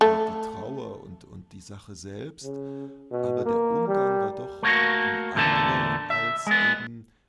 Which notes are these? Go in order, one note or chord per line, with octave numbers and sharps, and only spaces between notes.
A3
C#3
B2
A#3
G3
A3 A#3 F#4
E2 A#2 D3 A3 A5
E5
G#3 B3